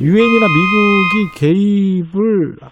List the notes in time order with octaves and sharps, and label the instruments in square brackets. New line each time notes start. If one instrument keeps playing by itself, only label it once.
[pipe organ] C6 D#6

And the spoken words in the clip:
유엔이나 미국이 개입을